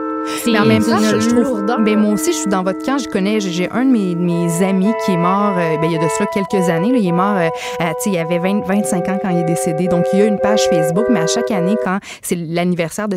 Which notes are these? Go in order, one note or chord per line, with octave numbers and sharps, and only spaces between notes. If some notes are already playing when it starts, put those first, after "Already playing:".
Already playing: D#4 A4 C5
D#4 A4 C5
D#4 A4 C5
D#4 A4 C5
D#4 A4 E5
D#4 A4 E5
D#4 A4 E5
D#4 A4 E5
A4 E5 B5
A4 E5 B5
A4 E5 B5
A4 E5 B5
B4 F#5 B5
B4 F#5 B5
B4 F#5 B5
B4 F#5 B5
G4 C5 F#5
G4 C5 F#5
G4 C5 F#5
G4 C5 F#5
G4 B4 D#5
G4 B4 D#5